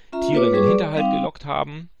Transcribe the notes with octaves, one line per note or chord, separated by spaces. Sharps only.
C#4 F4 E5 A#5
A#3 F4 B4 C#5 D6
G3 G#4 B4 C#6 D6
D5
G3 C4 D#4 F5 G5 D6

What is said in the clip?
Tiere in den Hinterhalt gelockt haben.